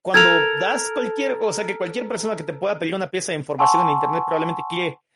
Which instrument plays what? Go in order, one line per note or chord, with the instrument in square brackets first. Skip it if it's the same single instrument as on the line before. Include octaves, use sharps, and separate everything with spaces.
[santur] A4 A#4 [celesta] G#6 F7
[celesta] F#5 G#5 A5 C6 C#6 E6